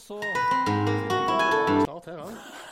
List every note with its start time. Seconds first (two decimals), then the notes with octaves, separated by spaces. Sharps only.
0.22 A#5
0.35 B4
0.51 C4
0.66 G#2
0.87 A#3
1.10 F#4
1.28 E4
1.39 G#5
1.51 A4
1.67 G2